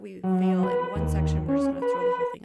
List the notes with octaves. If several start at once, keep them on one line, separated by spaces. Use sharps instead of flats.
F#3
B4
D#2
C#4
B4